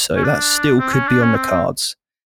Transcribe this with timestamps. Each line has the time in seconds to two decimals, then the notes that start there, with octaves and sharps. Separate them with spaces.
0.16 C#4
0.24 D4
0.79 C4
0.94 C#4
1.08 D4
1.22 C#4
1.36 C4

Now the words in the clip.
So that still could be on the cards.